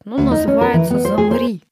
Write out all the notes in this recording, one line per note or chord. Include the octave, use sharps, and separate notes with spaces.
D2
D#4
C#4
A#4
E3
B3
C5
G#4
C5